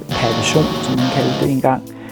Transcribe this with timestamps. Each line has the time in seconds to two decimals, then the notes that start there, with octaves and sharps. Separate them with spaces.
0.11 D#2 F#3
0.97 C#2 F3